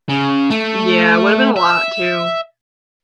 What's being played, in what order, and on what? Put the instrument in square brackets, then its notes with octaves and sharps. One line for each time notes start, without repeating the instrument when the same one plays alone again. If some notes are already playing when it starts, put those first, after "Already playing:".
[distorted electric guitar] C#3
A3
E5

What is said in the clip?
Yeah, would have been a lot too.